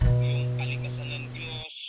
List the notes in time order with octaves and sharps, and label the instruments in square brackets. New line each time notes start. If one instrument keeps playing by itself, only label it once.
[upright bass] B2